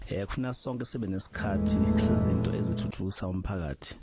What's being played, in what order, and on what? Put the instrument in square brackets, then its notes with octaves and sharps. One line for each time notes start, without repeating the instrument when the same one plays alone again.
[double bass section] G1 E2 A#2 E3 G#3 A3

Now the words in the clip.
Eh kufuna sonke sibe nesikhathi sezinto ezithuthukisa umphakathi.